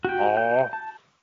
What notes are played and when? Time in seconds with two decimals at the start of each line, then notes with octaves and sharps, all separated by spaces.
0.05 F#4 G4 G5
0.37 G6
0.73 A5